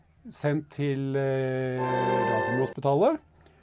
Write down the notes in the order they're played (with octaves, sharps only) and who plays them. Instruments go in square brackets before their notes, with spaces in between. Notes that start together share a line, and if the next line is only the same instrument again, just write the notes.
[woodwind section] F#2 A#2 A5 [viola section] G3 C5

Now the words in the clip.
sendt til eh, Radiumhospitalet,